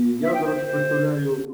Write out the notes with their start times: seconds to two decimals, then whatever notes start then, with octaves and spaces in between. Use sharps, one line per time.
0.23 E5
0.34 G5
0.45 C5
0.56 C5
0.67 C5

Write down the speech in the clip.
я зараз представляю